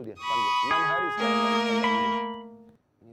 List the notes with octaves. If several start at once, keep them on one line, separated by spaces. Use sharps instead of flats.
B5 C#6 D#6
G#4
A3 A#3 A#4
B5